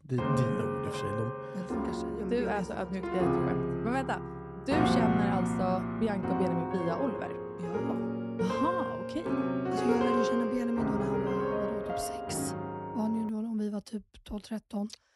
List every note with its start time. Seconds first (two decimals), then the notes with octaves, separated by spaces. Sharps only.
0.18 D#2 C#3 G#3 C5
0.94 C5
1.69 C#2 C#3 F#3 A#3 F4
2.44 A#4
3.03 F4
3.12 F#4
3.20 C#2 C3 F3 G#4
4.71 C2 A#2 F3 C4 F4 F#4
6.23 G#2 F3 C4 F4 F#4
6.71 C#5
6.80 C5
6.89 A#4
6.99 G#4
7.63 G#4
7.74 A#2 F#3 C#4 A#4
8.39 A#4
8.50 C5
9.25 C3 F#3 C#4
9.65 F#4
9.77 G#4
9.89 A#4
10.01 C5
10.76 C2 C3 D#3 G#3 C#4
11.00 G#4
11.14 A#4
11.27 C5
11.40 C#5
11.52 D#5
11.84 D#5
11.90 F5
12.27 G#2 D#3 F#3 C#4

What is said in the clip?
Di, dina ord i och för sig. De, Ja, de kanske, ja, men Du är så ödmjuk, det är ett skämt. Men vänta, du känner alltså Bianca och Benjamin via Oliver? Ja. Aha, okej. Alltså jag lärde ju känna Benjamin då när han var vadå, typ sex. Var han ju då om vi var typ 12-13.